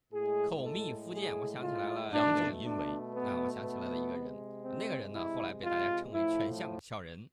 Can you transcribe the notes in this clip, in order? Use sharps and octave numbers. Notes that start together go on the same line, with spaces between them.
A2 G#3 G#4
A4
G#4
F4
B2 A3 D4
D4
B3
B3
C3 G#3
C4
E4
F4
A2 F3 A3 E4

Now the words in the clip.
口蜜腹剑。我想起来了，阳奉阴违。那我想起来了一个人，那个人呢，后来被大家称为全相小人。